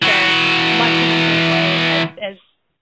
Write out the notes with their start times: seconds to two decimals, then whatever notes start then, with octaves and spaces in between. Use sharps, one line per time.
0.02 E3 F#4